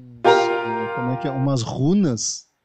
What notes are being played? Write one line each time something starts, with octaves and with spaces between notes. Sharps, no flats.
F4 G4 A#4 F5 A#5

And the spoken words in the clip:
uns, um- como é que é, umas runas,